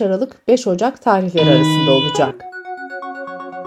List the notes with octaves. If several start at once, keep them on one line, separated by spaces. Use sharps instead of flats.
D#3 D#4 B4
G#4